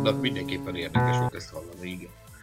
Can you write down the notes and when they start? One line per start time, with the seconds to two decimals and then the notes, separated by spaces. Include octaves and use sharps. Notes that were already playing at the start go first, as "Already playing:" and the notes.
Already playing: C#3
0.95 B2